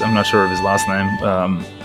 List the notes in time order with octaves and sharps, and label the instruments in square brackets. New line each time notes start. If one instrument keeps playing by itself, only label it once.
[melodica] A5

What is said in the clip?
I'm not sure of his last name. Um,